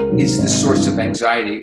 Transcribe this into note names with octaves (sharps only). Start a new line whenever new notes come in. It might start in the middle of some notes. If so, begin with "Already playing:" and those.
Already playing: C#2 A#4
C3 D#3 F#3
G#1
G2 E3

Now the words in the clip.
is the source of anxiety